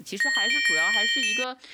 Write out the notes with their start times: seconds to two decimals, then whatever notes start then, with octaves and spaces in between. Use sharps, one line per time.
0.20 A#6
0.35 G7
0.50 D7
0.65 A#6
0.79 A#6
0.94 G7
1.09 G7
1.23 E7